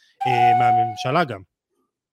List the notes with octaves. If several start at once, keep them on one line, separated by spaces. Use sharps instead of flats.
G5
G#5
F#5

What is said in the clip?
אה, מהממשלה גם.